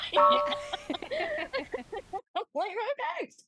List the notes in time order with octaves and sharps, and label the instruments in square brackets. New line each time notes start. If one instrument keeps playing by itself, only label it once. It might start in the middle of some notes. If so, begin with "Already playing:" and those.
[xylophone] D5 A#5 C#6 E6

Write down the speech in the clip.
Yeah. I'm like, okay,